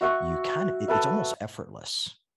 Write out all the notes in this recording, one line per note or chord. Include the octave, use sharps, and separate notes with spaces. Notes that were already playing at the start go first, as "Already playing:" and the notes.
F#4 E5 F#5 C#6
A4 B4 E5